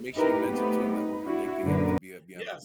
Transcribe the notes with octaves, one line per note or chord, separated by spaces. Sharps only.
D#4 E4 G4 A#4 B4
A3 B3 C4 D#4 G4 B4
D#4 B4
D4 E4 F#4
F#2 A#2 D3 A#4 B4